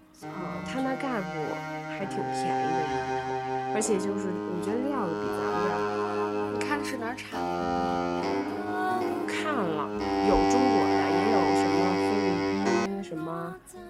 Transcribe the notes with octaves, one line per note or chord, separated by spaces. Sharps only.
D#3
C3
G#2
G#2
F2
G2
G#2
G#2
A#2
G2
G#2
G2
A#2